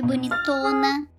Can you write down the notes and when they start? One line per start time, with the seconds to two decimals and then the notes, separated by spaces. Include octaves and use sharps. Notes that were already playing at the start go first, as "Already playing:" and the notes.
0.03 B2
0.31 F6 A6
0.64 G#4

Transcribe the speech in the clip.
bonitona.